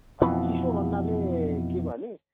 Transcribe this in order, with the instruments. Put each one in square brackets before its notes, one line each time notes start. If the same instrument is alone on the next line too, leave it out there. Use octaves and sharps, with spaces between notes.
[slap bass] F2 B2 E3